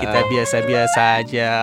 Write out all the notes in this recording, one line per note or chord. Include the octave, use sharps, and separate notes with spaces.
C5
C5
C#5
F5
A#5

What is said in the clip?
kita eh. biasa-biasa aja